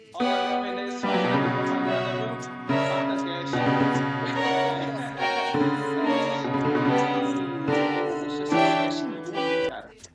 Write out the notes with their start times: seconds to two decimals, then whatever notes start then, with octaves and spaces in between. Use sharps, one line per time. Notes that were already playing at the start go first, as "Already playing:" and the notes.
0.20 B3 G4 C#5 F#5
1.03 G3 A#3 D4 G4 B4
1.14 F#3
1.24 B2
1.34 C#3
1.45 B2
1.86 F#4 C#5 E5
2.69 C#3 D4 A#4 C#5 E5
3.53 B2 B3 D4 G4
3.66 C#3
3.80 C#3
3.95 C#3
4.36 D4 A#4 C#5 F#5
5.19 F#4 A#4 C#5 G5
5.54 D3
5.60 C#3
6.02 A#3 D4 A#4 C#5
6.44 B2
6.54 C#3
6.65 D3
6.75 B2
6.85 C#3 B3 D4 G4
7.68 D3 B3 D4 G4 A#4
8.51 E3 D4 G4 C#5 E5 G5
9.35 C#4 G4 B4